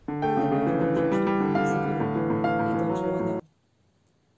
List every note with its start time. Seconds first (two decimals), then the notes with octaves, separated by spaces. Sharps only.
0.08 D3
0.22 A3 G5
0.37 C#3
0.52 C#3
0.66 E3
0.81 E3
0.97 E3
1.12 G3
1.27 G3
1.40 D3
1.55 D3 F5
1.70 D3
1.85 D3
2.00 A2
2.16 E3
2.30 A2
2.44 E3 F5
2.59 A2
2.74 E3
2.89 F#3
3.03 F#3
3.19 A2